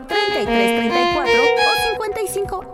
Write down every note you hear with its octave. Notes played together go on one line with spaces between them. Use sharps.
G#4
A#3
F4
A#4
G#5